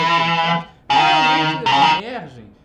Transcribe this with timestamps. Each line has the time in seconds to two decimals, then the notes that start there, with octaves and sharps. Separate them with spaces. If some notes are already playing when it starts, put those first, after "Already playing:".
Already playing: E3
0.90 C#3
0.97 D#3
1.66 C3
1.72 C#3
1.82 D#3